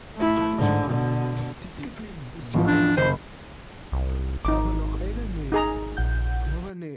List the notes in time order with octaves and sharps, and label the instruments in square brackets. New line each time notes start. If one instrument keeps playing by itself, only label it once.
[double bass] A3 E4
G#2 D3
B2 D3
[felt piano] A1 E2 F3
[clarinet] D4
[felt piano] F#1 B5 [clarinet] C5
[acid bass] C2
[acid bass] G#1 [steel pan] D#4 D6
[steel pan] D#4 G#4 A#5
[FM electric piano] A#1 F#5 G6